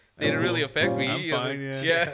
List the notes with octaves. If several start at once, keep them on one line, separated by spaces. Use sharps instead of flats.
A#2 G3 C#4 F4 C5
A#2 G3 C#4 F4 C5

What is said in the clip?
they I'm didn't really affect me. I'm fine, like, yeah.